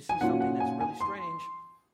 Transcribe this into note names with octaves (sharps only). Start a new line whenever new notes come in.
G#5
A#2 F#3 C#4 F4 F#5
F#5
G#5
G#5
C6